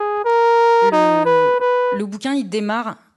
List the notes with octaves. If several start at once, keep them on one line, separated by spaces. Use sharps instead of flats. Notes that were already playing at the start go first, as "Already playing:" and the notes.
Already playing: G#4
A#4
D#4
B4
B4